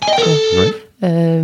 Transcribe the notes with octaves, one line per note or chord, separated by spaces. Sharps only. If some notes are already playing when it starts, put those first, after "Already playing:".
G#5
D#5
G5
A#4
A4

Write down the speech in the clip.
tu vois. Ouais.